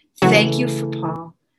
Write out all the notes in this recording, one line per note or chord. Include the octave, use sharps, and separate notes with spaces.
C#3 E3 F#3 A3 F#4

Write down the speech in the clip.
Thank you for Paul.